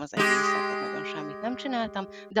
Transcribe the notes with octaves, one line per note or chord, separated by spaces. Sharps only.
G#3 G4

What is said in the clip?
az egészet, tehát nagyon semmit nem csináltam, de